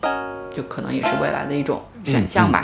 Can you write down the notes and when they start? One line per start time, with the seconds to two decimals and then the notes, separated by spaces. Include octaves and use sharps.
0.03 C#4 F#4 A#4 D#5
1.03 A3 C#4 F4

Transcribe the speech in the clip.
就可能也是未来的一种选项吧？